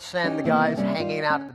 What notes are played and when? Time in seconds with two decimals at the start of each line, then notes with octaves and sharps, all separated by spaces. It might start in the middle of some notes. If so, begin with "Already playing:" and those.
0.24 C#4 D#4 G4
0.44 C3 E3 A#3 B3
0.77 C3 G3 A#3 C#4
0.98 G3 F4
1.30 C#4